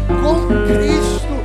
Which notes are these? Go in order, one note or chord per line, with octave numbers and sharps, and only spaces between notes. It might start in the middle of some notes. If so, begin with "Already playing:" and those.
F3
F3
G#3
G#3
F3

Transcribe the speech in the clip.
com Cristo,